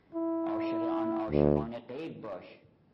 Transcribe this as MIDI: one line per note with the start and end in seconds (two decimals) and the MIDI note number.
0.15 1.29 64
1.31 1.59 38